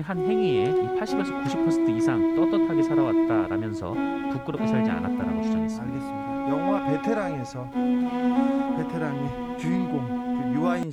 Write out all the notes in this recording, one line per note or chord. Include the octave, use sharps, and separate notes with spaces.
F#4
C#4
E4
C#4
A3
B3
A3
C#4
B3
B3
C#4
B3
B3